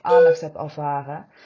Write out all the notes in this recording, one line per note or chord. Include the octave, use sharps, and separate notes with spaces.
B4